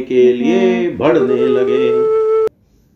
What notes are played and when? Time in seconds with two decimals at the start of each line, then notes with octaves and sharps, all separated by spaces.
0.19 A#3
0.38 A#3
1.08 F4
1.18 G4
1.28 G#4
1.38 A4
1.47 G#4
1.57 G4
1.68 G#4
1.78 A4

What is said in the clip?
के लिए बढ़ने लगे।